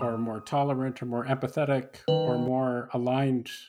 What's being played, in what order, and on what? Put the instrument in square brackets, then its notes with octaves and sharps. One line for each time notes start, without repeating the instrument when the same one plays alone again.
[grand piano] D#6
[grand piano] D#3 [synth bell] B4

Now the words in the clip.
or more tolerant or more empathetic or more aligned